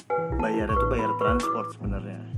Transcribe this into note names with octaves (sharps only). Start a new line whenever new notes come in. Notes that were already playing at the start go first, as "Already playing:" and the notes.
B4 G#5
E4
A5
E4
C#6
B4
E4 B5
B4 C#6
E4 D6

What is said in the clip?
Bayarnya tuh bayar transport sebenarnya.